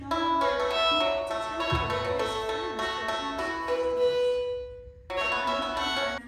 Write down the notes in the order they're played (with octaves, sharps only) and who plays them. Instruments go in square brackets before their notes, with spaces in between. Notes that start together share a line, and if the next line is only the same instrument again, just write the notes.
[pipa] E4
[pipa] C#4 [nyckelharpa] B4
[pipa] A3
[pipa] B3 [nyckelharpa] E5
[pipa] F#3
A3
[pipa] E4 [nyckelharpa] C#5
[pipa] A3
B3
[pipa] A3 [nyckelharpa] B4
[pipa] F#3
[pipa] A3 [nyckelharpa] A4
[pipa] A3
[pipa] A3 [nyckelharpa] F#4
[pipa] A3
[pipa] E3 [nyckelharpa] F#4
[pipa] E3 [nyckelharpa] B4
[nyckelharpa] B4
[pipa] F#3
[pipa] A3 [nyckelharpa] C#5
[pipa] B3
[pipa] C#4 [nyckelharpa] E5
[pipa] B3
[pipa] A3 [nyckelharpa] F#5
[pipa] C#4